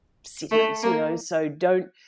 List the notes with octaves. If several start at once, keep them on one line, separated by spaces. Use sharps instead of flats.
A3
A#3